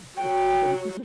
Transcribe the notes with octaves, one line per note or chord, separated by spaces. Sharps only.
F#3 F#4 G5